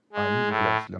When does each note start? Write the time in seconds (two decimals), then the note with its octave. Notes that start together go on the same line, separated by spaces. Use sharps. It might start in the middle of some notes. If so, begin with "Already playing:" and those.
0.13 G#3
0.49 A2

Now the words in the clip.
они являются для